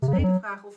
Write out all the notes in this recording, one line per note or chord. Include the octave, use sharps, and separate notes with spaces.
C3
C#3
F#3
F2
F#3